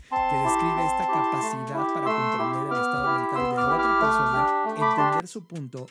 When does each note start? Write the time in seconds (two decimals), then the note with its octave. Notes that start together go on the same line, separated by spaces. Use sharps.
0.12 C4 A5 C6
0.44 E4 G4
0.76 C4
1.08 E4 G4
1.41 A3
1.73 E4 G4
2.06 A3 C6 E6
2.38 E4 G4
2.70 B3 D6 F6
3.03 E4 G4
3.35 B3 C6 E6
3.57 D6 F6
3.68 E4 G4
3.78 D6 F6
4.00 A3
4.33 D4 G4
4.65 A3
4.81 B5 D6
4.97 D4 G4 A5 C6